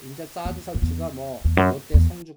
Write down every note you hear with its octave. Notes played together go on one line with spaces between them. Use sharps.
E2
F#2
E2
E2
F#2
E2